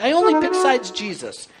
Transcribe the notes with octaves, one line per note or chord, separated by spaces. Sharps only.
A4
D#4
F4
F#4